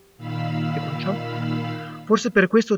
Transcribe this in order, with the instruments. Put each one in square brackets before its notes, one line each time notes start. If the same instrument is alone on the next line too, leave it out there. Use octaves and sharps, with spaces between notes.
[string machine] A#2 D#3 F5 B5 E6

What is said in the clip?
E con ciò Forse per questo